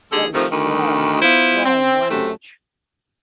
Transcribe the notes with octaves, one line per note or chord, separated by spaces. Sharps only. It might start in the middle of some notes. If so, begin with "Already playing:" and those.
D#2 D3 G#4 A4
C3 D#3 F3 A3
D2 D#3
B3 E4 F4 C5
C4
F#2 C3 A3